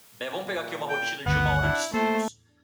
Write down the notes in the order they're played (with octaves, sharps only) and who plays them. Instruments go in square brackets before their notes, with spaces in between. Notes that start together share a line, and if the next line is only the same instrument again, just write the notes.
[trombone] A#2
[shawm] G5
[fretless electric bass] G1 D2 D#3 [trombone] B3 [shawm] F#5
[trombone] D4 [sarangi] E4
[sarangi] A3 [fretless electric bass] A#3 [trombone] A4 [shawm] C5